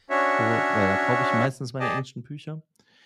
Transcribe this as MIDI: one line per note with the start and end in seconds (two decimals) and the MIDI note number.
0.10 1.45 61
0.10 1.45 62
0.10 1.45 66
0.10 1.45 73
0.10 1.45 76
1.80 1.98 67
1.80 1.98 68
1.80 1.98 74
1.80 1.98 75
1.80 1.98 81